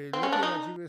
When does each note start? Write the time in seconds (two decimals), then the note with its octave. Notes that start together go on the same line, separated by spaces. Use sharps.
0.13 C4
0.23 C#4
0.33 D4
0.43 D#4